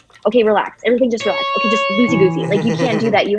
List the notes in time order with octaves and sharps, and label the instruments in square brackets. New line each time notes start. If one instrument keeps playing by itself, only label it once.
[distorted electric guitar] C#5
[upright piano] E3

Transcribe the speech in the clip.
okay relax everything just relax okay just loosey goosey like you can't do that you